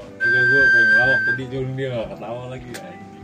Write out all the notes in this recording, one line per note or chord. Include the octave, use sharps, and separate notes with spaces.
G6